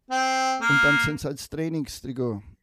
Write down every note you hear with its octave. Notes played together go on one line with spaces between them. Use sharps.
C4
A#3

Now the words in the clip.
und dann sind sie als Trainingstrikot